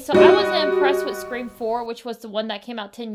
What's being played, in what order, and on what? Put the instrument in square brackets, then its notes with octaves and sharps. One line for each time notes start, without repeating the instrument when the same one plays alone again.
[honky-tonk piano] G3 F#4 D#5